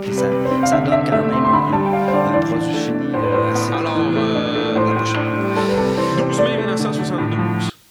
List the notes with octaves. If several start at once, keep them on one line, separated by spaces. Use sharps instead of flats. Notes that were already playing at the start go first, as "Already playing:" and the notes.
Already playing: G3
C3
B4
C3
C5
C4
F5
D3 E5
D3 E5
A3 E5
C4 C6
C6
D3 B5
G3 A5
G5
G3 F5
C5
D3 D5
E3 D5
D4
A3
D4
A2 C5
B4
A2 C5
B3
A2
E3
A3
D4
A3
A2 C5
A2
D4
G3
G3 A4
B4
C3 A4
E3 C5
C3 C5
A3 D5
A3
D3
D3
A2
F3